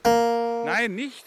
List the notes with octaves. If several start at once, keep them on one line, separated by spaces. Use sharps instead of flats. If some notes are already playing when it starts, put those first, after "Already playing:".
A#3